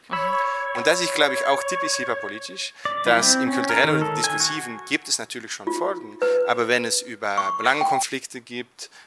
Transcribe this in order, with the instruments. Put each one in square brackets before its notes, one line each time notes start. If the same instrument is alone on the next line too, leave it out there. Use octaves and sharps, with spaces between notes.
[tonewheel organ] C#5 [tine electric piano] B5 E6
[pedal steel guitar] D5
E4
C4
C#4
A#4
D#3
A4
G#5
F#4
[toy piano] F4
B4
C#6
G5